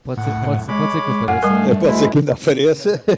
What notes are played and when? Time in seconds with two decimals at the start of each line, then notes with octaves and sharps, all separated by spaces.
0.17 A2 F#5
0.68 G#3 C#5 B5 D6
1.28 F#2 F5 F#5 G#5
1.43 G3 A3 A#4
1.87 D2 G#3 E4